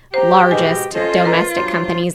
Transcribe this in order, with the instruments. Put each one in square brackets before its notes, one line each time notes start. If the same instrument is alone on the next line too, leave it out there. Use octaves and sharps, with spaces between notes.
[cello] G4 [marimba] C5 [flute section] A#5
[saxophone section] G#2 B2 [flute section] D#5 [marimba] G#5
[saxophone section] C#4 A4 C5 [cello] F4
[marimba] A#4 B4 A#5
[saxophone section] G2 F#3 C5 [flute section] C6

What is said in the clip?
largest domestic companies